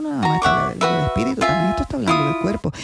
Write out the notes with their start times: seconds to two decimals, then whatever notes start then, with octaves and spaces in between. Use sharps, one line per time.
0.23 F#4 A#5
0.42 E5 F#5 C#6 D6
0.81 F#4 B4 E5
1.41 F4 E5 G#5
2.07 E4 F4 D#6